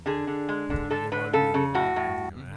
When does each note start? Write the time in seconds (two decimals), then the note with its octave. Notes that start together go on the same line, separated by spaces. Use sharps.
0.06 D3 G#4
0.27 D3
0.49 G#3
0.70 D3
0.91 D3 A4
1.12 D3 B4
1.33 C#3 A4
1.54 C#3
1.75 A2 F#4
1.96 A2